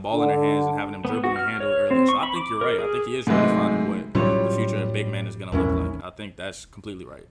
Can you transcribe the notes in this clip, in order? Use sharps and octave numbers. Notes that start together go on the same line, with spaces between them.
D3
B3
F#4
F6
C#5
C4
C#6
B5
D6
A#4
G#4
G#2 C3 F#3 G#3 A3 G#4 B4 D#5
A2 F#3 G3 C#4 E4 F4 C#5
A#1 E2 G#2 C#4 E4 A#4